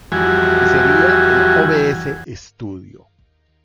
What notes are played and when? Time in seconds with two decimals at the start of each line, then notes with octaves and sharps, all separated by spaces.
0.12 F2 E3 G3 F#4 G#5